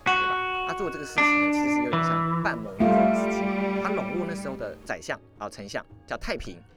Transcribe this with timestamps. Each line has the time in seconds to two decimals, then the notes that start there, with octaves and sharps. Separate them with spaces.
0.07 F#4
1.18 D4
1.93 E3
2.80 G3 A3 F4